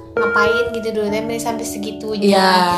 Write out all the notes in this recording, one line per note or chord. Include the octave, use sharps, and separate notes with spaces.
A#4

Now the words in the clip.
ngapain gitu dulu tapi sampai segitunya Iya.